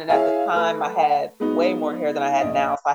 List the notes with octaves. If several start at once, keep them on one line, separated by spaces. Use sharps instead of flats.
E4 G#4 C#5 E5 F5 G#5
A3 B4
G#3 B3 D#4 F#4
A#1 D#5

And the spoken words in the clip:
And at the time, I had way more hair than I had now, so I